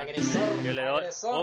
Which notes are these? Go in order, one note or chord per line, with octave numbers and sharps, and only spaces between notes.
C3 E3 D4